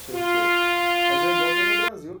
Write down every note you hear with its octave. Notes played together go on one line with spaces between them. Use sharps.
F4